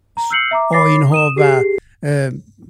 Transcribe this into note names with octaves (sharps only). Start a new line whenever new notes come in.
A#5
E6 F6 G6 C7 C#7 F#7
E5 A#5 D6
C#5 B5 D6 A6 A#6 C7
D#6 D#7 E7
G4 G#4 C7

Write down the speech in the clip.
آین ها و